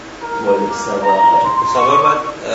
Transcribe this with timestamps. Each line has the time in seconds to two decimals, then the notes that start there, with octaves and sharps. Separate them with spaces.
0.21 A#4
0.69 A#3
1.02 A#5
1.44 C6
1.78 C#6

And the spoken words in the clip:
مورد استقبال قرار مثلا بعد